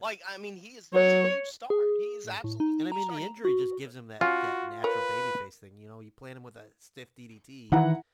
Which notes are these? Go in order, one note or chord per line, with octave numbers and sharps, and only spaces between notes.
F#3 C#5
G#4
A2
D#4
A#5
F#4
C#4 F4 F#4
A#4 B4 C#5
D#3 E3 E4 F#5 A#5